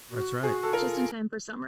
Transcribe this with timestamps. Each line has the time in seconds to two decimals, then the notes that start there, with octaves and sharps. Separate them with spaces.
0.11 F#4
0.42 F#4 G#4
0.63 A4
0.73 F4 A#4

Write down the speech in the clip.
That's right. just in time for summer.